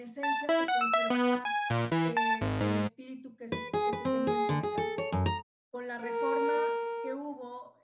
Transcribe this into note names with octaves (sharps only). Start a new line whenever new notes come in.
A5
E4
F#5
E6
E5
B3
G#5
A#2
E3
A5
G#1
G#2
B4
G#4
B4
C4
G#4
D3
G#4
A4
C#5
F#2
A#5
A#4